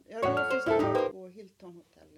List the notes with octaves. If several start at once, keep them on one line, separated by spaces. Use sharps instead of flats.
E2 A2 F#4 C#5 F#5
F2 F6
C5
A#2 A3 E4 A4
E2 A2 D#4 G4
A#3 F4 B4 C5 G5